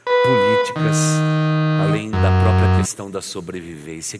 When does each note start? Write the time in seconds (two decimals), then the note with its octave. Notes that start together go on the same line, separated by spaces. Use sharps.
0.07 B4
0.76 D#3
2.13 F#2